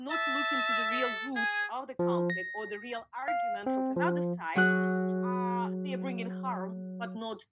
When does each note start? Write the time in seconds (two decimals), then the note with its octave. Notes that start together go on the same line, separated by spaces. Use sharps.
0.11 E5 A5
0.90 A4
1.36 G#4 G#5
1.99 F3
2.30 A#6
3.28 F5
3.66 C4
3.96 F3
4.56 F#3 F#4 G#4 F#6